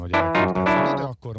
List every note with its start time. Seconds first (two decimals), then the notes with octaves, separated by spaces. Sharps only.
0.13 E3 D4 E4
0.35 F#2 D#4 F4
0.55 F#2
0.66 D4 E4
0.76 C#3